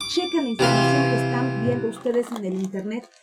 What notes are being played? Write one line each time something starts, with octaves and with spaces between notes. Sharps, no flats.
D6
C3 E3 F5 C6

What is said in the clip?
Chequen la información que están viendo ustedes en el Internet.